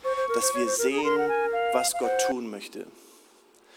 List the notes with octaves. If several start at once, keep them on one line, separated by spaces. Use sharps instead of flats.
C5 C#6
C5
A#4
C5
C#5
C5
A#4
G#4
A#5
A#4 C6
F#5
G#5
F5
F5
C5 F#5